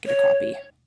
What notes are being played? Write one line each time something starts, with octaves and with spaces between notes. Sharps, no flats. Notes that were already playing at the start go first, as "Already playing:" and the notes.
C#5